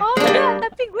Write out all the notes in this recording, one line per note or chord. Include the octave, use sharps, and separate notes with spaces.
G3 G#3 A#3 D4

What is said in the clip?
Oh enggak, tapi gue